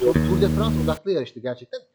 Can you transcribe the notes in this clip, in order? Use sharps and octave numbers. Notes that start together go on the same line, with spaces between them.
D#2